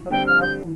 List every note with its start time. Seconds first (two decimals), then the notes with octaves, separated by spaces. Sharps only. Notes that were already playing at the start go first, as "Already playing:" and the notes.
0.10 D3 G3 C4 G5
0.27 F6
0.42 G6